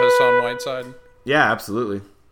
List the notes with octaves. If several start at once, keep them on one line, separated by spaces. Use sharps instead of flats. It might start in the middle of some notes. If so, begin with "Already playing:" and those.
Already playing: B4